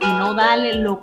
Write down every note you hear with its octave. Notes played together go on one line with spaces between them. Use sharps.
G4 B4 G#5 B5 F6
A#4 D5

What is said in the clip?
y no darle lo